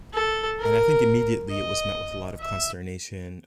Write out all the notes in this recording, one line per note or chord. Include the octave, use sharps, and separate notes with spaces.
A4
A#4
D#5
E5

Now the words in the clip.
And I think immediately it was met with a lot of consternation.